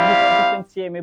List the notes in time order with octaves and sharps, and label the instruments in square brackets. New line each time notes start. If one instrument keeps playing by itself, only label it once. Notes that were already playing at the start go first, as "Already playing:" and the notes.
Already playing: [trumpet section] G3 C4 E4 G4 F5